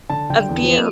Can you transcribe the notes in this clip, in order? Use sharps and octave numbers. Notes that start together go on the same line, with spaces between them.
D3 A5
D3 G5
E2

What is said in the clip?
of being you.